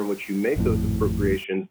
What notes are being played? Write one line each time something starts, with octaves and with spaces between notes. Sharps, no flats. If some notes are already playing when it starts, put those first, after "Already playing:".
G#1 F2 A2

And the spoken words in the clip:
in which you make those appropriations,